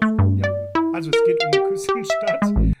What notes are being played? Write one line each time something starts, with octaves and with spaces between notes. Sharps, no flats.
A3
G2
D5
E4
A#4
F5
G4
G4
E5
E5
G#3
A1